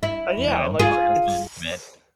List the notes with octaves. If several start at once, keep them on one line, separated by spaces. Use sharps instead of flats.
E4
F4 G#4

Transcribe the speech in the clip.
And yeah, No, like it's, management.